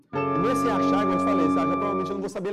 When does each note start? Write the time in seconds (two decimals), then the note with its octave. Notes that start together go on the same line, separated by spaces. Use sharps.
0.13 F#2 C#3 C#4 A4 D6 E7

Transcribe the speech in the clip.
E mesmo se achar, igual eu te falei, se achar, provavelmente eu não vou saber